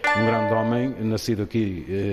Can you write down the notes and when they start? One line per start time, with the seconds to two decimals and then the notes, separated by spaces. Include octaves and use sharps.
0.04 D4 D5 A5